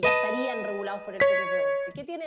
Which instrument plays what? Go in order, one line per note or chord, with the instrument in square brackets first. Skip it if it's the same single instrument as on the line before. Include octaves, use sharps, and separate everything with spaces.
[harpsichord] B4 D#5 A5
[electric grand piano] C#5 B6